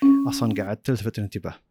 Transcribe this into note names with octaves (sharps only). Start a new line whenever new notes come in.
C#4